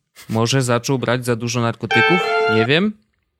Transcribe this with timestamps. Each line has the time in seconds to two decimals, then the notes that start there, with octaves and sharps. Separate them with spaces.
1.91 A4 G5
2.23 A4 F5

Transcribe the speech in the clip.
może zaczął brać za dużo narkotyków, nie wiem,